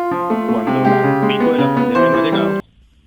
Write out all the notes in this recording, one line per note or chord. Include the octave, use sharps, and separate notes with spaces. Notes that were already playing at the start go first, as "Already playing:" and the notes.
Already playing: F4
F3
A3
A3
C3
G#3 G4
C#3
G#3
B3
C#3
B3
E3 C5
E3
G3